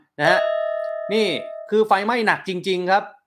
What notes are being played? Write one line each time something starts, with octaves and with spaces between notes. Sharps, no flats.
D#5 E5